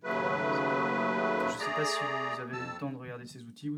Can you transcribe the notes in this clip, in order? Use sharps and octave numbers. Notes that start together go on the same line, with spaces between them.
D#2 C#3 F#3 A3 B4
A3 G#4 D5 A#5
F2 A5 E6